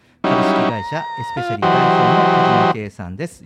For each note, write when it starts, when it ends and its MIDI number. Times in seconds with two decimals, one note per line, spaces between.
0.24 0.69 54
0.24 0.69 55
0.24 0.69 61
0.24 0.69 63
0.24 0.69 64
0.69 1.36 82
1.37 1.55 65
1.62 2.71 52
1.62 2.71 54
1.62 2.71 66
1.62 2.71 67
1.62 2.71 72
1.62 2.71 75